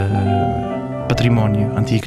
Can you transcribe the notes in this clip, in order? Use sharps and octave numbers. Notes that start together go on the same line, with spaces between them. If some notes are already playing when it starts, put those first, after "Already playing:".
Already playing: G3 G5
B2 G5
F5
G3
D5
C3 E5
D5
C2
E5
G3
D5
C3 E5